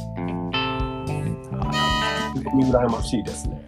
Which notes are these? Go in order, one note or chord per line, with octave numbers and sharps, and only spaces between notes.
F2
C3 A4
D#5 B5
A3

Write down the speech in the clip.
あーなるほど。羨ましいですね。